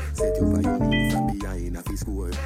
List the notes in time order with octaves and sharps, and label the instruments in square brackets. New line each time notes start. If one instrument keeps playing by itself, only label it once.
[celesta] A4 D#5
[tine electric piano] F2 G#3 [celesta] D4
[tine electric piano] B3 B4 F5
C3 A3 D4
[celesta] B6 D#7 G7
G5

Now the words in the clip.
Set you on your knee from behind a fi score.